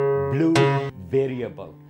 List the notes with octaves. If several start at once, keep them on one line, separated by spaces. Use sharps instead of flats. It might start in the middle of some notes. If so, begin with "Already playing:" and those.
Already playing: C#3
C#3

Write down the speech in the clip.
بلو ویریبل